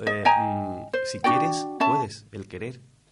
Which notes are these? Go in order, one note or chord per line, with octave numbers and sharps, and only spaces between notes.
D#5
D#5 G5 G#5 A#5
C5
D4 F#4 D5 G5
C#4 E5 A5